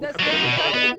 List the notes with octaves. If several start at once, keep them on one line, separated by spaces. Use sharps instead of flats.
F#3 D4
F#2 D#4
B2
G#5 B5
B3